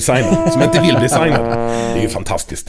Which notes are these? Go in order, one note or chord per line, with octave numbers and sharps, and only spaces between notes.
E4
A#2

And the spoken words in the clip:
signa, som inte vill bli signad. Det är ju fantastiskt.